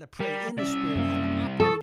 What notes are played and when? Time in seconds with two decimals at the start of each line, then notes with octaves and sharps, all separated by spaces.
0.20 G3 A#4
0.58 C2 C#4 D5 E5
0.96 F#2 A#3
1.60 A4 C#6 D#6 A6